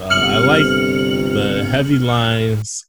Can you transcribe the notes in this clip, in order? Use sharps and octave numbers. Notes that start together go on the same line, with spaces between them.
G1 C3 F6 C#7 F#7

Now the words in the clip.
Uh, I like the heavy lines.